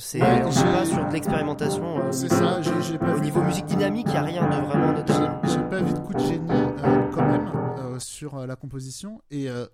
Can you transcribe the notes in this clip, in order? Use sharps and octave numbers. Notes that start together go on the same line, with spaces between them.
C2 B2 A3 C4 F4
G1 F2 C3 G3
G1 F2 C3 G3
G1 F2 C3 G3
G1 F2 C3 G3
A2 F3 C4
A2 F3 C4
A2 F3 C4
A2 F3 C4
G1 F2 D3
G1 F2 D3
G1 F2 D3
G1 F2 D3
F2 D3 F3 B3
F2 D3 F3 B3
F2 D3 F3 B3
F2 D3 F3 B3
E1 D2 C3 G3 B3
E1 D2 C3 G3 B3
E1 D2 C3 G3 B3
E1 D2 C3 G3 B3
E1 E2 C3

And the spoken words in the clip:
Ouais, on n'est pas sur de l'expérimentation euh, au niveau ça j'ai j'ai pas au vu niveau de- musique dynamique, il y a rien de vraiment notable. J'ai- pas vu de coup de génie euh, quand même euh, sur la composition et